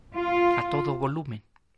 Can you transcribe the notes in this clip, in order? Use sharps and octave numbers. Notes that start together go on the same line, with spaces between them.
F4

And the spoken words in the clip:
a todo volumen.